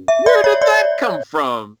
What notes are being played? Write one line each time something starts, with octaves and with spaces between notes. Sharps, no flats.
E5
D5
C#5
D5